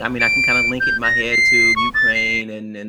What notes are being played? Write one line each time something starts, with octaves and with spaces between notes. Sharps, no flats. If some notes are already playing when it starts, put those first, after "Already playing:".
D7
G6
A#6
C7
C#6
A6
C7